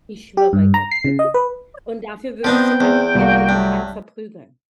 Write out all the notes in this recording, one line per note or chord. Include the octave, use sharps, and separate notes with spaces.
G4
G2
A#5
C7
C#3
D#5
B4
F3 B3 C4 D4 D#4 G5
E2
C2 A#3 F#4
G2 F#3 A3